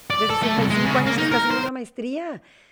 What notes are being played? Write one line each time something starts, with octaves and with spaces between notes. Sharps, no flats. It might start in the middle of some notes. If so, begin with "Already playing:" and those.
D5
A4
A3
C2
G#3
C#3
A#3
D#4
A#4
C5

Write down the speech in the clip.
de 65 años que está haciendo una maestría.